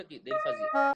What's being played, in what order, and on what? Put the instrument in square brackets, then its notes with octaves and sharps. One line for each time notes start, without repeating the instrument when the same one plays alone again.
[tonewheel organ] D#5
[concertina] C#4